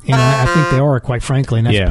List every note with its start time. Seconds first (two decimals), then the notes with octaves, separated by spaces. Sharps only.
0.12 A#3
0.15 A3
0.45 F3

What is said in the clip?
and I, I think they are, quite frankly, and that's yeah.